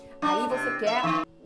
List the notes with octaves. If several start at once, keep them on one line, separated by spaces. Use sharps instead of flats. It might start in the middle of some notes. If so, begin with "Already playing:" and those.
D4
C3
E5
D#3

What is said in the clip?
Aí você quer,